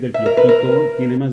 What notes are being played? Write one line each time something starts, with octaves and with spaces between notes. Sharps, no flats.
E5
A#4
B4
A#4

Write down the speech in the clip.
del Piojito, tiene más